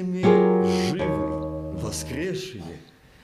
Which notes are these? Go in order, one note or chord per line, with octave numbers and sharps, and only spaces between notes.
F#3 F4 G4 G#4 A#4
D#2 C#5